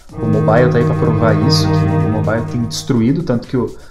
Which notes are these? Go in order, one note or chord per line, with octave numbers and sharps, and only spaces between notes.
G2 D#3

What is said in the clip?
O mobile tá aí para provar isso, que o mobile tem destruído, tanto que o,